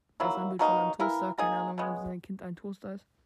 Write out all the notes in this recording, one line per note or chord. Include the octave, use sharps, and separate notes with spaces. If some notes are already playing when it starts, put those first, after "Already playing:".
D#3 F#3 A#3 E4
B2 F#3 A#3 D#4
E3 A#3 E4 A#4
A#3 D#4 G#4
C#3 G#3 B3